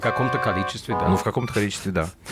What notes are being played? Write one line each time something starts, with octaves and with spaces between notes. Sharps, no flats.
F#4 C5 D5
G#3 B3
D6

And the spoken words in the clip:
в каком-то количестве, да. Ну, в каком-то количестве, да.